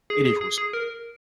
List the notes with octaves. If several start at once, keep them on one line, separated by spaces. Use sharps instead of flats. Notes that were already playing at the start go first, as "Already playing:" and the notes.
G#4
G#4
G#4
G#4
A#4